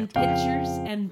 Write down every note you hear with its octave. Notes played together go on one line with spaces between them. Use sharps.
F2 C#3 F3 F5 G5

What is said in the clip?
can't talk. pictures and